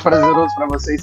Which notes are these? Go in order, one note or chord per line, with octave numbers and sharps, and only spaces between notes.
D#5
B5
G#5